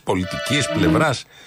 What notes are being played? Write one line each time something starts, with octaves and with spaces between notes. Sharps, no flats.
D5 E5 F#6
E3 D#4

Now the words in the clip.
πολιτικής πλευράς